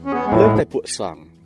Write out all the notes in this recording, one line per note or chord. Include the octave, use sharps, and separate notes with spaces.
C#4
B3 G#4
G#3
A2
G#3